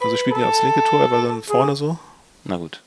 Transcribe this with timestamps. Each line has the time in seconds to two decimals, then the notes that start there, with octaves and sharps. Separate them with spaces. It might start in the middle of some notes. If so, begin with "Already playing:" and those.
Already playing: B4
0.31 A4
1.49 G#4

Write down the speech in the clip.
Also spielten ja aufs linke Tor, er war dann vorne so. Na gut.